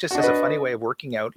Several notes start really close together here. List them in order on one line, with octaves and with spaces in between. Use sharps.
F#4 D4 D#5 B4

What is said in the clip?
just has a funny way of working out.